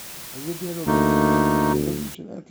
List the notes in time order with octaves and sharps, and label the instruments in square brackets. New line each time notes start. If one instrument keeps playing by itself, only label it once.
[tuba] D2 [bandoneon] A3 A#3 D#4